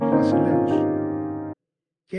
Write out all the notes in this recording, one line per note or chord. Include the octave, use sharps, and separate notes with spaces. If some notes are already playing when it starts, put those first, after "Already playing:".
Already playing: D#3 A#3 C#4
C4 D#4
G#2
C#4 F4
D#3 C#4 F4
D#4 G4